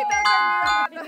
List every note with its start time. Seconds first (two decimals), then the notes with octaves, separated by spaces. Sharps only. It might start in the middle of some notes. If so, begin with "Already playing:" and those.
Already playing: G#5
0.11 C7
0.25 C6 D#6 F#6 G#6
0.66 G#5 D#6 F#6